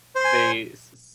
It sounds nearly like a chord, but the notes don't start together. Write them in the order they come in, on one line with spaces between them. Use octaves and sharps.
C5 C6 G#5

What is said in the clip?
they